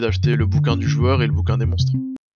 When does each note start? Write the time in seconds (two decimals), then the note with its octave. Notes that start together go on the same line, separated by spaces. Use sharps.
0.08 F#2
0.24 D3
0.40 F#2
0.55 D3
0.70 F#2 C#4
0.86 D3
1.01 F#2
1.17 D3
1.33 F2
1.48 C3
1.64 F2
1.80 C3
1.94 C4